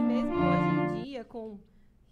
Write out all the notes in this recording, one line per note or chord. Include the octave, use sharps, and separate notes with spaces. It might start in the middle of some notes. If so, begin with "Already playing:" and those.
Already playing: A#3 D4
F2 D3 F3 D4 F4